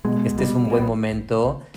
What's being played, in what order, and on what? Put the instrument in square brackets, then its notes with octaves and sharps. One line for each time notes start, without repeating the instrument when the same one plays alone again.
[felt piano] B2 [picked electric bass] G#3
[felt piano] B2 [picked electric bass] G3
[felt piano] B3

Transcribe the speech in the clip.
este es un buen momento